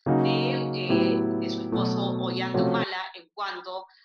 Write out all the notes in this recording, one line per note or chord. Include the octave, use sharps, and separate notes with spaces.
C#3 F#3 A#3 D#4 F#4
A2 F#3 B3 E4 G4
B2 F#3 A3
C3 F3 A3 C#4 F#4